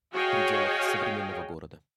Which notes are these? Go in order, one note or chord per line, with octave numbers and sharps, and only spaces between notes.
F#4 G#4 C#5 D#5 F5 G5